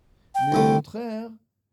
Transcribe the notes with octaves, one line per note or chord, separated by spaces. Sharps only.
G5
C2 D3 A3